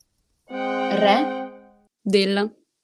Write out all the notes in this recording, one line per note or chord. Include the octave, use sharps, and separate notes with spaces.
G#3 C4 F#5 G5